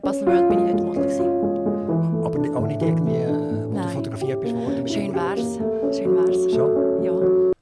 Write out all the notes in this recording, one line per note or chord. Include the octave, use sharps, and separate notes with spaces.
C#4
F4
G#3
G#3
C#4
F4
G#3
G#3
E3
A3
D4
A2
E3
A3
D4
A2
C#4
E4
G4
A#3
C#4
E4
G4
A#3
A3
C#4
F#3
F#3
A3
C#4
F#3
F#3